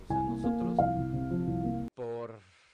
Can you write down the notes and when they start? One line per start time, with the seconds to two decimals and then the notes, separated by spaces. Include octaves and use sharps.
0.10 C2 G#5
0.27 A#3
0.44 A#3
0.61 F3
0.79 C2 F5
0.96 C2
1.13 C3
1.30 F3
1.47 C2
1.64 A#3